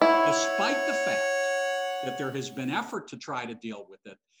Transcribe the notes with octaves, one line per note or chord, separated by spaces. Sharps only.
E4 C#5 F#5